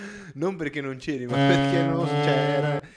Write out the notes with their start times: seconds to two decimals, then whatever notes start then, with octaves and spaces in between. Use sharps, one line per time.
1.31 C#3
2.04 D3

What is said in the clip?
Non perché non c'eri, ma perché non lo so, cioè, era-